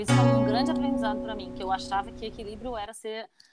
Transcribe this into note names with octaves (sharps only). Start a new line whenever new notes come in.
B2 C#4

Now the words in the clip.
Isso foi um grande aprendizado para mim, que eu achava que equilíbrio era ser